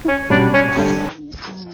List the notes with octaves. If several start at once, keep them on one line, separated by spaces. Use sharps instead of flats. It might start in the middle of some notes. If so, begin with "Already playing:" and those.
C#4
B2 G3 C#4 D4
C#4
D3 G3 D4